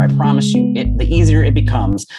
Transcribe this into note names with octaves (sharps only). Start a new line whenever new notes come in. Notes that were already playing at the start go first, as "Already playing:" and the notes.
Already playing: C#3 G#3
G#3
B3
G#1
G#2
G#1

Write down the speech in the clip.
I promise you, it, the easier it becomes,